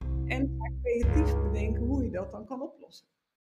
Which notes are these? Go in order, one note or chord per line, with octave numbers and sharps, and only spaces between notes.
C2
C#2 G2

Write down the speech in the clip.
En creatief bedenken hoe je dat dan kan oplossen.